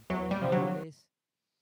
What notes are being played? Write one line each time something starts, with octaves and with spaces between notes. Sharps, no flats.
E2 F#3
G3
C3 F3
F#3